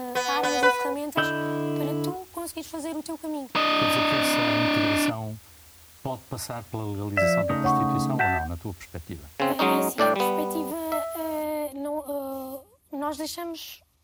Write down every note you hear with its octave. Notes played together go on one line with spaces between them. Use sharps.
B3
B3
B4
D3 E4 D#5 E6 G6
D4 D#5
F3 D5 E5
C#3 A3 D#4
C#5 F#5 C#6
F#4 E5 F#5 A5 G6
C#3 C4
F#3 G#3 C#4 D#4
A2 D4 D5 G5
G3 B3
E5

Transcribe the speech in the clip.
armas e ferramentas para tu conseguires fazer o teu caminho. Quer dizer que essa integração pode passar pela legalização da prostituição ou não, na tua perspectiva? Uh, é assim, a perspectiva, uh, não, nós deixamos